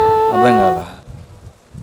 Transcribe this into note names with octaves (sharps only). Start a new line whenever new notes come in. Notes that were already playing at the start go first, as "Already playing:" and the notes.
Already playing: A4
F#4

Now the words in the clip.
అర్థం కాల?